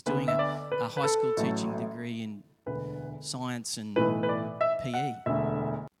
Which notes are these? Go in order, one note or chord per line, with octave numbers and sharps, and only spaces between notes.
D2 D3 B3 B4
E5
D5
B4
B4
A4
A1 A2 F#3 A3
E1 D2 D3 B4
B1 A2 E3 A3 B4
B4
D5
E5
F#5
E1 D2 D3 A3 E5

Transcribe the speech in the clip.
doing a, a high school teaching degree in science and PE.